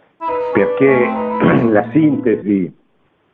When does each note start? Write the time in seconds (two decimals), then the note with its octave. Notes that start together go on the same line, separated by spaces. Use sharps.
0.21 E4
0.28 D#4 B4
0.53 C#4
0.57 D4 B4
0.87 A3 C#4
1.01 C4
1.15 D#4 B4
1.30 E4
1.44 A#2 F#4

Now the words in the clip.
Perché la sintesi